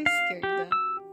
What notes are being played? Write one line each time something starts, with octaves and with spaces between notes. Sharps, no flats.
F5
G4
E6